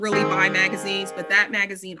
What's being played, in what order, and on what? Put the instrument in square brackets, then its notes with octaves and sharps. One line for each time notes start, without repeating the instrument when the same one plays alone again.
[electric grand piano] D#3 G#4 [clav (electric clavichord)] C4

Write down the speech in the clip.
really buy magazines, but that magazine